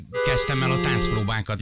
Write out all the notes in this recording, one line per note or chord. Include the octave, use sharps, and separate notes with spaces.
G4 G#4 B4
F3